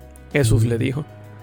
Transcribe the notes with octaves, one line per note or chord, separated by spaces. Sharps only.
A2